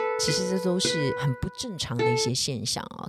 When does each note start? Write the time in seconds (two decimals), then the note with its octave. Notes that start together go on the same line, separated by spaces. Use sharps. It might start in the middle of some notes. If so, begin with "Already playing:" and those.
Already playing: A4 B4
0.28 B4
0.85 B4
1.99 A4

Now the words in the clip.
其实这都是很不正常的一些现象啊。